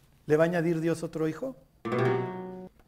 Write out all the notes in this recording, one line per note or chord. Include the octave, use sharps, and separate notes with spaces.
A#2
B2
C3
F#3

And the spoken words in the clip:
¿Le va a añadir Dios otro hijo?